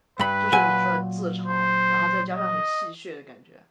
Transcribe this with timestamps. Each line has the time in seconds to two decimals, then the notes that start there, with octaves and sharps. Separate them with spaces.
0.19 G2 B4 B5
0.52 A#2 F#3 G#5
1.46 C5
2.34 D#5